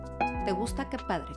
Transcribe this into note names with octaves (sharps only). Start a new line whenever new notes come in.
B3 G#5
F#3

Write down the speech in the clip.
¿Te gusta? Qué padre.